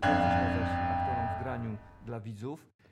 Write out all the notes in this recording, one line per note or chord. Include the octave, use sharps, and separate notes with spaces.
G1 F2 D4 F5 F#6 G#6